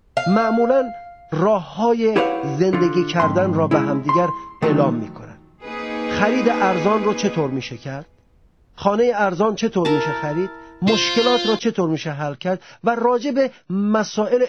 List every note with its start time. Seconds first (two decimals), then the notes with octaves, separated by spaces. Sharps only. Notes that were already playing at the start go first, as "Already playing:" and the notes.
0.17 F5
2.16 E4 G4 B4 C#5 F5 F#5
2.73 D3 F4
3.20 F2 G#2 C6
3.71 C#3 G#3 E4
4.09 C6
4.62 D#3 F3 F#3 A3 D#4
5.64 A#3 C4 D#4 G#4 B4
9.85 E4 A#4 A5
10.88 F4 C5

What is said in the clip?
معمولا راه های زندگی کردن را به همدیگر اعلام می‌کنن. خرید ارزان رو چطور میشه کرد خانه ارزان چطور میشه خرید؟ مشکلات را چطور میشه حل کرد؟ و راجع به مسائل